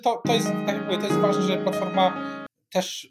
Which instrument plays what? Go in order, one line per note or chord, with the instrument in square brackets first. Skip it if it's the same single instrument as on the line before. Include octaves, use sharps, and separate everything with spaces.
[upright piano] D#3 F#3 [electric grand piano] G#3
[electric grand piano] D#5
C#4
G#3
[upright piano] D#3 F#3 [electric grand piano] G#4
[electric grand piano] C#4
D#5
D#5
C#4
C#4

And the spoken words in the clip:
to, to jest, tak jak mówię, to jest ważne, że Platforma też